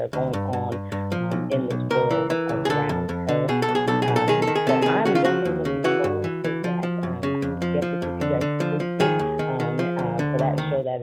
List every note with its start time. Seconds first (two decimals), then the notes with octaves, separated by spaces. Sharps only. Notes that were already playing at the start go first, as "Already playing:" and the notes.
0.13 D2
0.33 G2
0.53 G2
0.72 G2
0.92 G2
1.12 F3
1.31 B1
1.51 B1
1.70 B1
1.90 C#2 A#4
2.11 E3
2.30 E3
2.49 C#2
2.65 G#4
2.70 D3 A4
2.89 F2
3.09 F2
3.29 D3
3.49 B2 G#4
3.62 A4
3.69 B1
3.75 G#4
3.88 B1 A4
4.02 G#4
4.08 B1
4.16 A4
4.28 D#3 G#4
4.42 A4
4.47 D#3
4.55 G#4
4.67 C3 A4
4.82 D#3 G#4
5.05 C#3 F#4
5.15 F4
5.25 F3 F#4
5.45 D#2
5.65 C#3
5.84 E3 F#4
6.04 G2
6.24 E3
6.44 E3
6.64 F3
6.83 F3
7.03 F#2
7.23 C#3
7.42 F2
7.62 F3
7.82 F3
8.02 F2
8.21 D3
8.41 D3
8.60 F3
8.80 F3
9.00 D#3 G#4
9.19 D#2
9.39 D#3
9.60 D#3
9.79 F3
9.99 D2
10.19 D3
10.39 D2
10.58 D#3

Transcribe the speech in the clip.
are going on um, in this world around her. Um, so I'm definitely looking forward to that. Um, definitely keep you guys posted um, uh, for that show that